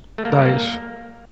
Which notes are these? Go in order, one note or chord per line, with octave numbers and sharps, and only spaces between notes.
A3
A#3
A#4
G3
A#3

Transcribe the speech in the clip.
Dajesz.